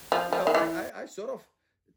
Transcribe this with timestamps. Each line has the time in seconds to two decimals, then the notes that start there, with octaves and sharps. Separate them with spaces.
0.12 F3
0.33 F3
0.47 D#3
0.55 E3